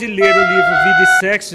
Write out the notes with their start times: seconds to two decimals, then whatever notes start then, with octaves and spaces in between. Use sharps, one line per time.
0.21 E5
0.38 F5
0.55 F5
0.72 F#5